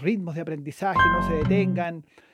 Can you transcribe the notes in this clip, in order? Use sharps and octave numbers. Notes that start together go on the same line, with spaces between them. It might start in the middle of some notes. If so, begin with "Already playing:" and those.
F#1 C6 G6
C3 F#3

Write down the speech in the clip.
ritmos de aprendizaje no se detengan,